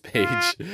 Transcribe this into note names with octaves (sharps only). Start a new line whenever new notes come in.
F4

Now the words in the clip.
page